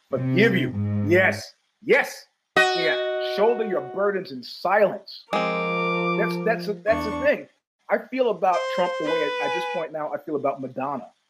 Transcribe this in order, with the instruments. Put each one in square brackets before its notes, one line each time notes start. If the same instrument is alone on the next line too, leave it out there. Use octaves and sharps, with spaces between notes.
[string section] C3
G#2
[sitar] F#4 D#5
[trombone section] F3 [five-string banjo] G#3 C4 [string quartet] A#4 [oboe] D6
[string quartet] E2 D4 C#6
[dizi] C5
[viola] B4
[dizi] G#5